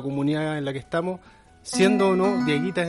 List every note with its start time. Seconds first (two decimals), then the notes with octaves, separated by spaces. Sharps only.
1.73 B3
1.99 E5
2.24 B3
2.40 F#5